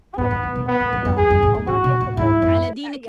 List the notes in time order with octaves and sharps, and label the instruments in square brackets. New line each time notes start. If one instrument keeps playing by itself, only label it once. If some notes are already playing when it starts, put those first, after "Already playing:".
[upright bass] G#2 [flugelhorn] B3
[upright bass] G#2
A2
B2
[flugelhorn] B3
[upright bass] A2
G#2
F#2
[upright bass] E2 [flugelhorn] G#4
[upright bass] F#2
A2
G#2
[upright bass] A2 [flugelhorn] F#4
[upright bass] B2
A2
[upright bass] G#2 [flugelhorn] E4
[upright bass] F#2